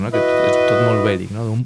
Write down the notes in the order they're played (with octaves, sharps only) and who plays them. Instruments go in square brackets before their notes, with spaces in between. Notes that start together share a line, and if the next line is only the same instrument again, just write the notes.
[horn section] E4 F#4 B4 D#5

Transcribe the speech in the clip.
no? que tot, és tot molt vèric, no? d'un